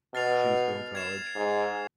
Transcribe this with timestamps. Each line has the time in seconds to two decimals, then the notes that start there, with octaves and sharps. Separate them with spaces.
0.14 B2 F6 A6 C7 F7
0.95 G#6 C7 E7
1.36 G#2